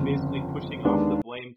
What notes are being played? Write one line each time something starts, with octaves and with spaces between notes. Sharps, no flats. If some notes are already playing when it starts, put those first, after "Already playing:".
Already playing: G1 F2 C#3
D#2 D#3 G#3 B3 D4